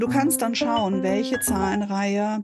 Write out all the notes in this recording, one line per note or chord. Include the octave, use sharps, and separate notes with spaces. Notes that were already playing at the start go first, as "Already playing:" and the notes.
B2
C4
D4
F#7
C4
C4
G#6
E2
G#5